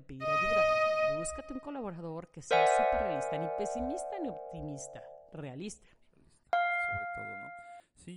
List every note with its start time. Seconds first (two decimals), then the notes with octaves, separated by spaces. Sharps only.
0.23 D#5
2.51 A#4 C5 D5 E5 F#5 G#5
6.53 F5